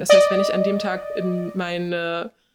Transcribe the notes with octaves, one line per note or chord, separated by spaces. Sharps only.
D5 D#5